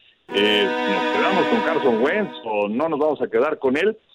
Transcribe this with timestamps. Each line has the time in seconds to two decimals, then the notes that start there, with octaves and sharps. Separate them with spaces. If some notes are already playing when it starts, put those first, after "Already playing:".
0.30 B3 D#4